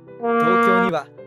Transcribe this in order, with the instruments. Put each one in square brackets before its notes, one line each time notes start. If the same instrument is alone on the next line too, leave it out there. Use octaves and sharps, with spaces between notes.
[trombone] A#3